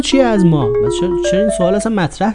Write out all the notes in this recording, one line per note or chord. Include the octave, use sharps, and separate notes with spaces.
F4
E4
G#4
G#4
F4
F4
F4
D5
D5
E5
E5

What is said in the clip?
چیه از ما؟ پس چرا این سوال اصلا مطرح